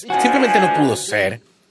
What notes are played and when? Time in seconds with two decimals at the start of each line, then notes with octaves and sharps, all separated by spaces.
0.10 E3 F3 D4 F#4 F#5 G#5
0.47 G#5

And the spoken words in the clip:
Simplemente no pudo ser.